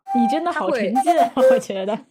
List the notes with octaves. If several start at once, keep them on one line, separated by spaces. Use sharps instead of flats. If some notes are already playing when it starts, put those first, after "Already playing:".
G5
G5
F5
F5
C5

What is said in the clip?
你真的好沉浸啊， 我觉得